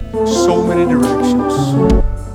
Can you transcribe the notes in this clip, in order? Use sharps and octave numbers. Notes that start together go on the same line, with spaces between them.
A3
C4 F4
A3
C4 F4
B3
D4 G4
B3
D4 G4
C#3
F#3 A3 C#4